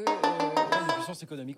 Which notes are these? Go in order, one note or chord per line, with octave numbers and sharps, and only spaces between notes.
D#4
D4
D4
D#4
E4
E4